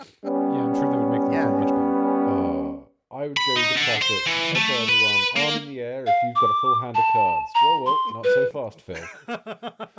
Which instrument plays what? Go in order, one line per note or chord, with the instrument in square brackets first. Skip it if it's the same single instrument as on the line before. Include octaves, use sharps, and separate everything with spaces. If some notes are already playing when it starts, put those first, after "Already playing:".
[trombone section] G3 B3 C#4
[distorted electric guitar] B5
D#4
D3
C5
E3
A3
B4
A#3
[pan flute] F5
D6
A5
A#5
C6
B4